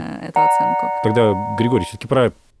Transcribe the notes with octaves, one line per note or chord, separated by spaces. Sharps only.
D5 F#5 A#5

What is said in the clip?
эту оценку. Тогда, Григорий, все-таки про